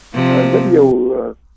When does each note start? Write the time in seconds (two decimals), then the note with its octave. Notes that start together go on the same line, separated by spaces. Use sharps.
0.14 C3 F3